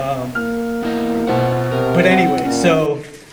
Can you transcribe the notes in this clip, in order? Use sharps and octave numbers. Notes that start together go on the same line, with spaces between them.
A#3 F6
B3 E4 D#5
B2 F4 C5 E5 F#5
C3 A#4
C4 F#5
A#2 C#4